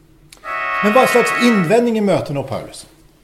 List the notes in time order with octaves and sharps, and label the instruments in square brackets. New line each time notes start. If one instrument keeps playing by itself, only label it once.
[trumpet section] C#4 F#4 C#5 D#5 E5